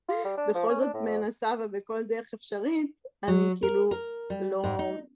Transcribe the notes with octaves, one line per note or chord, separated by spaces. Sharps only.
F4
G3
D4
F3
C#4
D4
A2
F2
F#3
A#4
A#4
G3
G#2
D#4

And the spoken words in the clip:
בכל זאת מנסה ובכל דרך אפשרית, אני כאילו לא,